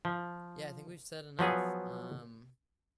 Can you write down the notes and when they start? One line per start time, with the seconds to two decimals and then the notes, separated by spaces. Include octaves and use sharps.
0.05 F3
1.39 F3 F#3 B3 G#4